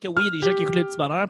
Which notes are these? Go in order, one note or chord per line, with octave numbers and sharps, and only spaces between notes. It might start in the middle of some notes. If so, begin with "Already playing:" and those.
F6
G4